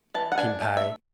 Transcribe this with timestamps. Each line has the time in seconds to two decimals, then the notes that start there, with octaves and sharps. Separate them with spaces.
0.14 E3 A5
0.32 F#5
0.38 D4 G#5
0.62 A3
0.77 E5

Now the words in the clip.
品牌。